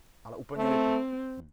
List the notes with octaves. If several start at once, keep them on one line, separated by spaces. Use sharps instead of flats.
A3 C4